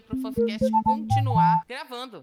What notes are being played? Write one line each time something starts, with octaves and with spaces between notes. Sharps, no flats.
C4
A3 A#4
A3 C5
A5
A3 A5
A2 G5
G5
E3 A5